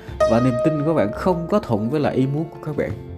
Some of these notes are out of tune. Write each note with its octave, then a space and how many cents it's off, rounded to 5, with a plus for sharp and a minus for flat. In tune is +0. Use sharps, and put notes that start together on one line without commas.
D#5 +0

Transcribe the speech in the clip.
và niềm tin của bạn không có thuận với lại ý muốn của các bạn